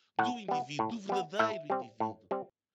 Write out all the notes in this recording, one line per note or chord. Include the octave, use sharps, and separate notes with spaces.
A2 F#5
G3 B3
A2
G3 B3
A2 E5
G3 C4
A2
G3 C4